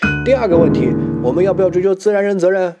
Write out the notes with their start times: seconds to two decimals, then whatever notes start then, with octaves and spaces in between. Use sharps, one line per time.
0.02 D2 F#6 D#7
0.51 D#2 A#2 D3 E3 G#3 C#4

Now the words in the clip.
第二个问题，我们要不要追究自然人责任？